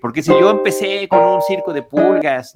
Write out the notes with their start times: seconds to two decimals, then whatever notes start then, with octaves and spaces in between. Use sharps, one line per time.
0.28 D#4 G4 C5
1.12 A#4 D5 G5 A#5
1.97 D4 G#4 D#5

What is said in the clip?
porque si yo empecé con un circo de pulgas,